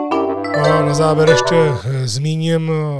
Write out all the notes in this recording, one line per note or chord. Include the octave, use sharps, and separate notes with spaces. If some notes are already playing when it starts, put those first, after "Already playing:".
Already playing: D4 F#4
F#2 E4 G4
F#2
G2
E5
D5
C5 E5
B2 B4 D5
C3
B2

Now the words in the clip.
No a na závěr ještě zmíním